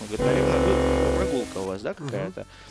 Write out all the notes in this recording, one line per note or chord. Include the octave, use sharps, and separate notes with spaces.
F1 C#2 B3 C4 D#4 B4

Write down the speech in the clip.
Он говорит, наверное, вы прогулка у вас, да, какая-то.